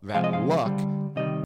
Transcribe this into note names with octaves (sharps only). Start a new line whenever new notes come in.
C3 F3 G#3 F5
D#5
F5
D3 G3
C3 D#3 G3 D#5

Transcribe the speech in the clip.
that luck.